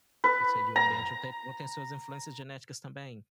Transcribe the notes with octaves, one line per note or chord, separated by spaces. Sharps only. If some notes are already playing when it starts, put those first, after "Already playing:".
B4
A#5